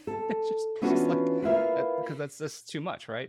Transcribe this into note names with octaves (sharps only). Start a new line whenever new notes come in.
A4
E3 B3 C#4 D4 F4 F#4
A#3 E4 F4 B4